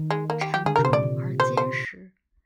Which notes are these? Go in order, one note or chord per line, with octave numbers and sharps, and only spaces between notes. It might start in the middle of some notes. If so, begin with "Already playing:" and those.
Already playing: D#3
G#3
A#3
G4
G4
D3 G#4
A#4
C3
C5
A#2 D5
C3
C5
C5